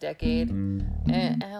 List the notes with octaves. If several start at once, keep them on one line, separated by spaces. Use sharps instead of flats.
D1 A#3
G2
D1
D#3 A#3 B3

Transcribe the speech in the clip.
decade. And